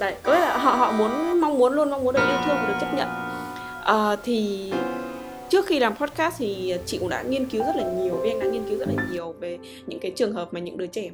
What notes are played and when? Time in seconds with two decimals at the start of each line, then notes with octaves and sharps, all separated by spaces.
0.25 E4 G4 D#5 F#5 B5 D6
2.17 A#2 F3 B3 D4 A#4 C5 F6
4.71 C#3 E3 B3 C#4 F4 C5
7.60 G5
7.79 E5
8.13 C5
8.42 G4
8.86 G#1
8.98 A6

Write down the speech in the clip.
đấy có nghĩa là họ họ muốn mong muốn luôn mong muốn được yêu thương và được chấp nhận à, thì trước khi làm podcast thì chị cũng đã nghiên cứu rất là nhiều vì anh đã nghiên cứu rất là nhiều về những cái trường hợp mà những đứa trẻ